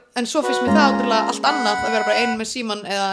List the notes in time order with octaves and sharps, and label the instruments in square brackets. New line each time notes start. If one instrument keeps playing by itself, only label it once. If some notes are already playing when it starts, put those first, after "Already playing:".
[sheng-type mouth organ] F#4 B4
[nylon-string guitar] G#3 A#3 C#4 [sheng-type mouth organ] F4 A#5
[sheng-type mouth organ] F#5 B5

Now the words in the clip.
En svo finnst mér það ótrúlega allt annað að vera bara einn með síman eða